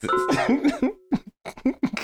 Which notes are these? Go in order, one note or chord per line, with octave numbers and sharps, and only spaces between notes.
F#4 C5 E6